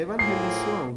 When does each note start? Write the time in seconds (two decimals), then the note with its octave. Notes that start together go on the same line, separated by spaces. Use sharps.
0.19 A2 C3 F#3 A#3 C4 F4 G#4 C7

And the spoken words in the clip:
evangelizó a un